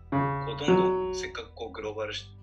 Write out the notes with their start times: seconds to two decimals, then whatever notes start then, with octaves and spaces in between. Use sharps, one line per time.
0.12 C#3
0.68 F#3